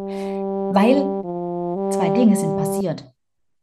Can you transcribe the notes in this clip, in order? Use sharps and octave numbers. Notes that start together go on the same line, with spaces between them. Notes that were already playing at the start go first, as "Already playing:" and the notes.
Already playing: G3
G3
F3
G3
G3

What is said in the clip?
Weil zwei Dinge sind passiert.